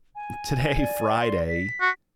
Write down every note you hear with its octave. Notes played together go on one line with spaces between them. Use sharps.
G#5
D5
C6
B6
F#4